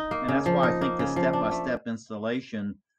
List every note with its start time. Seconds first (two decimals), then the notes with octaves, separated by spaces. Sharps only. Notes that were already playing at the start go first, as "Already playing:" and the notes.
Already playing: D#4
0.11 A#3
0.29 C#3
0.46 F3
0.63 D#4
0.81 A#3
0.99 C#3
1.16 F3
1.33 D4
1.51 A3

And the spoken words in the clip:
And that's why I think the step by step installation